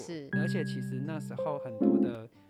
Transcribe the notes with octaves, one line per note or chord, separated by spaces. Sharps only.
C3 G3 G#6
C5
G#3 A3 C4 C#4 D#4 F4